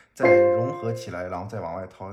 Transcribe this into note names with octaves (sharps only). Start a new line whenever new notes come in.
F4 C5 C7